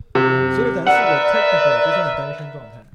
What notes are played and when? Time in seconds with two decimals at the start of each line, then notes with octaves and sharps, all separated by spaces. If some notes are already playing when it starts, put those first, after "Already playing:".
0.15 C3
0.87 A#4 B4 D5 E5 F#5